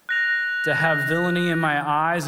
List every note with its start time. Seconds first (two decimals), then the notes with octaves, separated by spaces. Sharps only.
0.09 F#6 A#6 F7